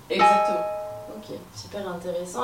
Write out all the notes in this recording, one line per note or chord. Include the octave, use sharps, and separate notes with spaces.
A4 D#5 G#5